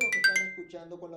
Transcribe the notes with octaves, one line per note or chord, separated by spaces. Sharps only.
D7
B6
G6
C7